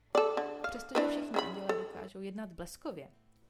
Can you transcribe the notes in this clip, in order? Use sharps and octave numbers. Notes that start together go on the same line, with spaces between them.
A4 D5
D3
F5
D4 E4 B4
C#3 E4 B5
A4